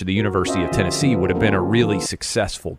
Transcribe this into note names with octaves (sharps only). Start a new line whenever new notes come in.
F#4 A#4
C4 C#4 F4 C5 D#5 E5
D3 F3 F4 G4 E5
D3 F3 B3 C4 D4
A#3 C#4 F4 G4 A#4
E3 F3 B3 F4 A4